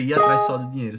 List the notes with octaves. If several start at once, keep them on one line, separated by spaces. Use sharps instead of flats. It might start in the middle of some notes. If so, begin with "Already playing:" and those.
G#4 D#5 G#5